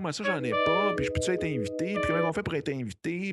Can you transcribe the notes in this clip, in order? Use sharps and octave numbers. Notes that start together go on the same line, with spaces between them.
D#4 C#5
B4
D5 D#5
G#4
D#4
B4
D#5
G#4
D#4
B4
D#5
G#4
D#4 D5
B4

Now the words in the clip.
Moi, ça, j'en ai pas. Puis, je peux-tu être invité? Puis, comment on fait pour être invité?